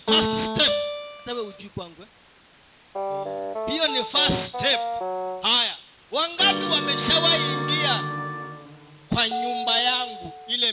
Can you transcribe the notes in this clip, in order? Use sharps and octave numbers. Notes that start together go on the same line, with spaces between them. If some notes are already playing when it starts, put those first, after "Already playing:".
A3
D5
G3
G2
A3
A4
F#3
B3
A#3
F#3
G2 D3 D#3 A#3 F#4 D5
A4 F#5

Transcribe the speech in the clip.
first step. Hata we ujui kwangu eh? oh hiyo ni first step. Haya wangapi wameshawahi ingia kwa nyumba yangu ile